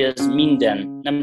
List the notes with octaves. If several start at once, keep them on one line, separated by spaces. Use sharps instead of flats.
C#3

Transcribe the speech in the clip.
ez minden, nem